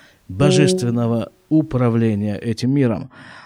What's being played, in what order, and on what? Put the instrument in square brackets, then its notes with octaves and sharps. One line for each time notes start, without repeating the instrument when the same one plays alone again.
[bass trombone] F#3